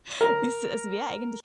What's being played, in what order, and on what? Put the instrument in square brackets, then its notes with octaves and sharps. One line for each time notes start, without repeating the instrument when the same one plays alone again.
[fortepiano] A#4